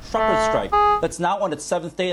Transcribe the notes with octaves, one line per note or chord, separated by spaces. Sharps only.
A3
G#4